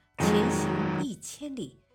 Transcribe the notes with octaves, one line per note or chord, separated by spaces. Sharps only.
F2 D#3 F#3 G#3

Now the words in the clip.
前行一千里，